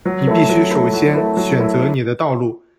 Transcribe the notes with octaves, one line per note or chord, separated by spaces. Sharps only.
F#3
A3 E4
F#3
A3 E4
F#3
A3 E4
F#3
A3 E4